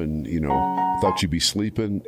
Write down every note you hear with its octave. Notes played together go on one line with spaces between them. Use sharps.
C#3 F#3 C#4 F#5 A#5
F#5 A#5
G#5 C6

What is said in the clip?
And, you know, I thought you'd be sleeping.